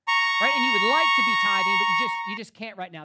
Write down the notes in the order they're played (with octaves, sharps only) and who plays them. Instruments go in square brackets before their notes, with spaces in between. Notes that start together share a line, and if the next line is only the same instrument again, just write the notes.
[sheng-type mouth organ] A#5 C#6